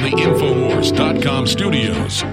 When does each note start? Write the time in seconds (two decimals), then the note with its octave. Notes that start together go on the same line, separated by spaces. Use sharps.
0.12 C3 E3 F#4 A4
0.25 G4 B4
0.37 G4 B4
0.50 F#4 A4
0.63 E4 G4
0.80 D4 F#4
0.97 A3 C4
1.14 C3 F#3 B3
1.39 A3
1.65 A3